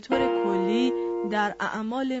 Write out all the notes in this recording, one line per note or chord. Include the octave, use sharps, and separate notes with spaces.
F4 A#4